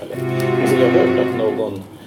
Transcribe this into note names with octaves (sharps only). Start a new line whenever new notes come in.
G#2 C3 F4 F#4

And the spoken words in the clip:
Eller. Alltså jag har hört att någon,